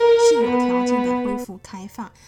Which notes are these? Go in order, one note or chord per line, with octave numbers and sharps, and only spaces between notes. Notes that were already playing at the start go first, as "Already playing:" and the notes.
Already playing: A#4
B3